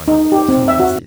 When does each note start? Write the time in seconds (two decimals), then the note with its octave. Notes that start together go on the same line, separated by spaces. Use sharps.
0.08 D#4
0.32 G4
0.49 C4
0.68 E5
0.80 F#4